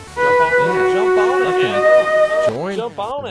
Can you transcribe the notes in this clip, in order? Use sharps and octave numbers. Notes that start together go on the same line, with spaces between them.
B4
F#4
D#5